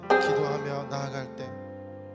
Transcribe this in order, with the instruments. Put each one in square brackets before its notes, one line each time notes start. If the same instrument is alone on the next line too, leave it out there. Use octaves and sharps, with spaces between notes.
[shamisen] C4 G#4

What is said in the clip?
기도하며 나아갈 때